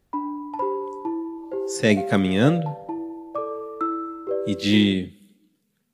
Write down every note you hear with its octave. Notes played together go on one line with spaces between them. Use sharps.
D4 B5
A5
G4 C5 B5
E4 A5
G4 C5
E5
G4 F5
B4 D5 F5
A5
E4 A5
A4 D5 D6
E4 E6
G4 B4 D5
F4